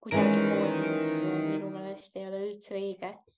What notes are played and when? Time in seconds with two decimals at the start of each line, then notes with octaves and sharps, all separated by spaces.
0.12 E3 G#3 C#4 D#4 A#4